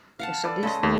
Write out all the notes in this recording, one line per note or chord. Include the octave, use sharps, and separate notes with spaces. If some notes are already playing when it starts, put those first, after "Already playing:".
F5 F#5 A5
A4 B4 D5
C#3 G#3 A4 D#5
D#2 G#4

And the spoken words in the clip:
és a disznó